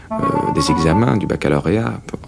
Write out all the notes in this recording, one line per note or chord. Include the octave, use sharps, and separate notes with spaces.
A3
C#4
D4
D4
C#4
B3
C#4
D4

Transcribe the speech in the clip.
des examens, du baccalauréat,